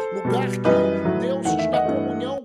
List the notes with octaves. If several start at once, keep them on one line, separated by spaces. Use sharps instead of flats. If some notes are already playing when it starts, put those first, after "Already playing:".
Already playing: A4 C5
B2 G3
F#2 E3 G3 B4 D#5
A2 F#3 A3
E2 D#3 A3 F#5
E5
D#5 F#5
G2 E3 A3